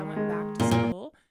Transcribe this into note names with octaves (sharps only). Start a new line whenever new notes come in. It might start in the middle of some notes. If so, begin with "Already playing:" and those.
Already playing: D#3
G#3
A#2 A#3
A#2